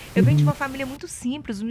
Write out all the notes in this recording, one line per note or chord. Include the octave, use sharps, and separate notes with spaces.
F#3
B2
D3